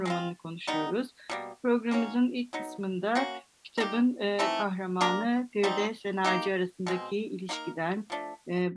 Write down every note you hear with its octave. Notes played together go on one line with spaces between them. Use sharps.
G#3 C4 F4
D#3 G3 B3 D#4
B2 G3 A#3
D#3 F#3 A#3 C#4
F#3 B3 D#4
A#3 C#4 F#4
G3 A#3 D#4 G4
E3 A3 C4 D#4
A#3 D4 G4 A#4
B2 G3 C4 D#4
A#3 D#4 G4
B2 G#3 C4
A#3 D#4 G4 A#4
F3 A3 D4